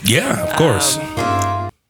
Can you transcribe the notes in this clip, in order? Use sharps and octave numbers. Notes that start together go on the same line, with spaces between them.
D#4 D#5
G2 A#3 C#4 F4 G#4 E5